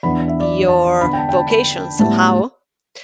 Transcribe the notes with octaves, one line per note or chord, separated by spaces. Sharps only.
E2 E3 B3 D4 B5
E5
D5
A5
A5
D3 B3 D4 B5
G5
A5
G5
A5
B5
A2 G3 B3 E4 A5